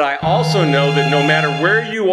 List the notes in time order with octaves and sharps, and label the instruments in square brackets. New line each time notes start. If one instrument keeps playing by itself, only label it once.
[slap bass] D#3 E3 [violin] F5 G#5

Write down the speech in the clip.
I also know that no matter where you